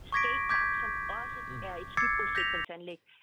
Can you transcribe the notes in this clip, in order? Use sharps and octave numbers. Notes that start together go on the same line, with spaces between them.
C#6 D6 G#6 A#6 B6 D7
D6 G6 G#6 B6
D6 E6 G#6 A6 C7 C#7
G6 A#6 B6 F7